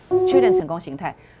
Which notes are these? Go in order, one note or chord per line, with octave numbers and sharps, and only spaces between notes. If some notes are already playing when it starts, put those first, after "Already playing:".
F#4
F#4